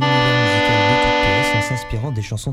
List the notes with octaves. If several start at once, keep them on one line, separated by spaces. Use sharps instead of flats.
B3 D4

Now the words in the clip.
univers musical de toutes pièces en s'inspirant des chansons